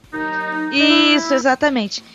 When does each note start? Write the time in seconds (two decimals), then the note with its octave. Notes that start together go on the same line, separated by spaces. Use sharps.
0.13 D#2 D#3 F#3 D#4
0.79 D#4
0.89 E4